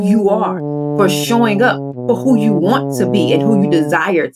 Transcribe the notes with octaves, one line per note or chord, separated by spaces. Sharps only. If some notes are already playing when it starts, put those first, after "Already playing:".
Already playing: G#3
F#3
D3
C#3
B2
D3
C#3
B2
C#3
D3